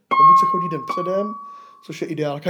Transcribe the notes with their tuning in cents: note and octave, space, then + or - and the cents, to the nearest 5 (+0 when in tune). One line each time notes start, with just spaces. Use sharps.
C#6 -45
C#6 +40